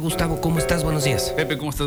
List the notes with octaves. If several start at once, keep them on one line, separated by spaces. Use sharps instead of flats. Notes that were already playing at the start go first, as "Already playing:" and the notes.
A2 F#3
C3 F#3 C#5
C3 F#3